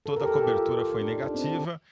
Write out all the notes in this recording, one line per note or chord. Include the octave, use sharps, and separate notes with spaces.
A4
A#4
G4
A4
G4
F4
D4
D#4
D4
C4